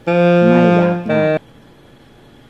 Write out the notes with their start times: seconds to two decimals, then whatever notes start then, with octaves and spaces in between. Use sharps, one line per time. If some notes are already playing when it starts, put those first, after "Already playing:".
0.08 F3
1.09 D#3